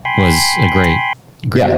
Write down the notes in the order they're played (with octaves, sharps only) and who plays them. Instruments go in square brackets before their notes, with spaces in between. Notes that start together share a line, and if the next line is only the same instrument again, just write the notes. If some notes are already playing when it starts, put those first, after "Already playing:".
[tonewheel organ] G5 G#5 B5 C6